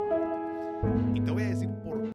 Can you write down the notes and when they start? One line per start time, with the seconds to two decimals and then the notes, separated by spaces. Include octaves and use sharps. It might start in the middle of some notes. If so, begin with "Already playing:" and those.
Already playing: G#4
0.11 E4
0.83 G#2 G#3 A3 B3
1.92 A3